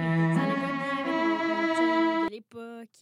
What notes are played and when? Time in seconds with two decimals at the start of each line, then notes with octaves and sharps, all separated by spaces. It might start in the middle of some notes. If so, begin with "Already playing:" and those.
Already playing: E3
0.37 C#4
1.06 E4